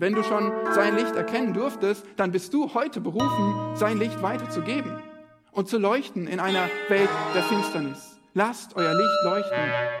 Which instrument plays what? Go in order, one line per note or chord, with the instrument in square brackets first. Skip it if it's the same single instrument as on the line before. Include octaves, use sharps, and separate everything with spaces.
[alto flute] A3 [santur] F#4
[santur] E4 G5 G#5
[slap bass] A#2 [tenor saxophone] D#4 [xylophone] D#5 B5 D#6
[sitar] D4 G#4
[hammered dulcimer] F#2 [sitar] D#3 G#3 [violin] E4 F#5
[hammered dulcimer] D#4 A#4 [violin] G#5 F6
[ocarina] D5 [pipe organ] E6 F6
[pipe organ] B2